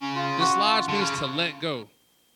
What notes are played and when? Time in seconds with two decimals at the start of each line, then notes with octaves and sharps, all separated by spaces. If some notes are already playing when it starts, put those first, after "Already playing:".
Already playing: C#3
0.15 F4
0.40 F#4
0.64 F4
0.89 D3
1.01 C#3